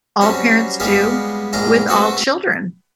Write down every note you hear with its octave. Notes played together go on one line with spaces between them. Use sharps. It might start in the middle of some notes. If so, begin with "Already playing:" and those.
F#3 G3 C4 C#4
G3 G#3 B3 F4 G4
A#1 G#2 D4 F4 A#5
A3 C4 F#4 A4 B4